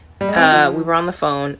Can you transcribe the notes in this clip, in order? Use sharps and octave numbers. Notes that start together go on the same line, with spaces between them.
G3
G#3
C4
D#4
F3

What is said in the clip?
uh, we were on the phone.